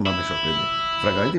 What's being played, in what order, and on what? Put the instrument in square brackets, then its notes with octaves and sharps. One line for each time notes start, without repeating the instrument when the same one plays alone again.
[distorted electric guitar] E4